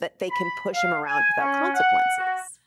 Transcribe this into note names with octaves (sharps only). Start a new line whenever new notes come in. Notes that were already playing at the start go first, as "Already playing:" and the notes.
B5
F5
G#5
C#4
F#5
F#4